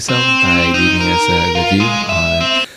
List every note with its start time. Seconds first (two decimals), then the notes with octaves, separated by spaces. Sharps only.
0.09 C4
0.74 D#4
1.00 A#4
1.55 F4
1.80 G#3
2.09 E5
2.41 C4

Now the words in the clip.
so by leaving us a review on